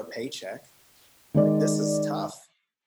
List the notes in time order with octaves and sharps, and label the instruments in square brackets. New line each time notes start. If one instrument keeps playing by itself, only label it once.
[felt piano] D#3 G#3 D5